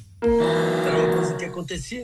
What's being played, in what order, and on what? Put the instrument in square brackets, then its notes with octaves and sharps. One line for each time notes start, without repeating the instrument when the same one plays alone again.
[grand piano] A#3
[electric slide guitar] E3 F#3 B4
[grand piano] A#4 C#6